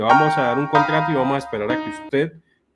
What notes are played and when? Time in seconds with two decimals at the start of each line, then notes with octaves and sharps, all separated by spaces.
0.10 G5 A#5 C#6 F6
0.75 F5 A#5 B5 D#6 G6
1.70 D#4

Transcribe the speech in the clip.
vamos a dar un contrato y vamos a esperar a que usted